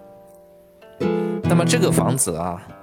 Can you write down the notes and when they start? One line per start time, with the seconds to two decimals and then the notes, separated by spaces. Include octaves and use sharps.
1.00 F3 G#3 F4 A4 B4
1.43 B2 E3 A3